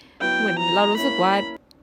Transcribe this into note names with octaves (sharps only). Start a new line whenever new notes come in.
F#3 B3 E4 B4 G5
A#5
A#3 C#4 E4 B5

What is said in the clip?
เหมือนเรารู้สึกว่า